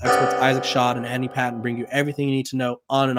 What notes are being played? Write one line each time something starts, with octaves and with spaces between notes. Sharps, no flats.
C2 B3 C#4 D5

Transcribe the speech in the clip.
Experts Isaac Schad and Andy Patton bring you everything you need to know on and